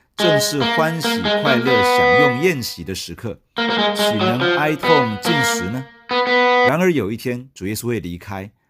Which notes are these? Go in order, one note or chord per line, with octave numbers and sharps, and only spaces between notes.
G#3
A#3
A#3
G#3
A#3
B3
A#3
A#3
G#3
G#3
F#3
F3
B3
A#3
B3
B3